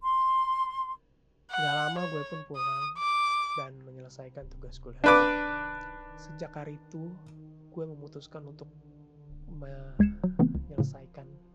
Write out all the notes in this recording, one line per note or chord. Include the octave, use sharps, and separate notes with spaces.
C6
F#5
C#5
D#6
D6
D4 B4 D6
C#2 G#3 G#6 C7 C#7 E7
F#3
C#3 E3 A3 B3 C4
C#2
A2 C#3